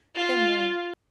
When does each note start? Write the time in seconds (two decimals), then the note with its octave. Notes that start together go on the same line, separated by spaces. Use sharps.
0.16 F4